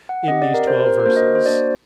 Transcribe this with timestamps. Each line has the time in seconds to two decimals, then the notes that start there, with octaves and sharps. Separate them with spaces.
0.09 F#5
0.24 F#5
0.28 C4 G4 D#5
0.42 D5
0.54 A#4
0.67 C4 G4 C5
0.81 C5
0.86 A#4
1.00 A#4
1.06 A#3 D4 F#4 C5
1.16 D#5
1.35 C5
1.45 A#3 D4 F#4 D5